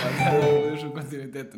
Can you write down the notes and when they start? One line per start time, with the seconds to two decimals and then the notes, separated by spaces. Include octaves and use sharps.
0.19 G5
0.30 A4
0.42 F#5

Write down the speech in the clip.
pa da, da budeš u kontinuitetu.